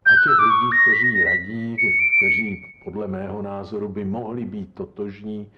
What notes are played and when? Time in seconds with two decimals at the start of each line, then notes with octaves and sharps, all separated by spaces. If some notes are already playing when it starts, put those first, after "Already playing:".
0.06 G6
0.17 F#6
0.28 E6
0.39 D6
0.50 C#6
0.72 A#6
0.93 B6
1.03 A#6
1.14 A#6
1.25 B6
1.78 C#7
2.00 D7
2.12 D7
2.21 C#7